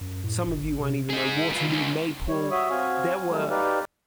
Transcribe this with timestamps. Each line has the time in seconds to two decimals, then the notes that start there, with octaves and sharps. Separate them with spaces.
0.01 F#2
0.24 A2
0.46 F1
0.58 G#1
0.80 C3
1.10 D#4 G#4
1.53 B3 F4
1.69 C#2
2.28 G3 C#5
2.51 F#4 C#5 E5 D#6
2.70 C4 F#4 F5 G#5
3.28 F#3 G3 A3
3.50 D#4 G4 B4 D5 F5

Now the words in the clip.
some of you won't even know Waterloo Maple. There were